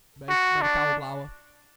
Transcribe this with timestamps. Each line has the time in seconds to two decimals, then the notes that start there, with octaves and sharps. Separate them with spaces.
0.29 F#4
0.62 D4